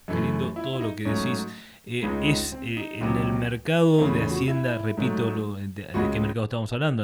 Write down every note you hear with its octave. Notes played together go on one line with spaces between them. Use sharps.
F#2 E3 A3
E4
E4
D#4
G#2 F#3 A3 C#4
C#2 C#3 G#3 D#4
D#4
C4
D#4
C#2 C3 F#3
E2 C#3 E3 A3 C4
D#4
F#4
E4
G#2 F#3 A3
C#2 C#3 G#3 F#4